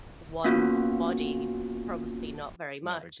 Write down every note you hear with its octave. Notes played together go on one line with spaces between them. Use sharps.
A#3 B3 C#4 F4 F#4